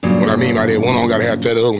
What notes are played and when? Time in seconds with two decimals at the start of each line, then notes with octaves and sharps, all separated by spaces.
0.03 G2 A#2 C#3 F#3